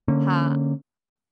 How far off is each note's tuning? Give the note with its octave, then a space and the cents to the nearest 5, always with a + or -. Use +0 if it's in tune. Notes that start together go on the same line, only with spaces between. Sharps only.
D3 +0 A#3 -20 C#4 -25